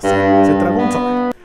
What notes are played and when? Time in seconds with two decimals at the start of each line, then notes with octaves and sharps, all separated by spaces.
0.04 G2
0.33 G2
0.78 B3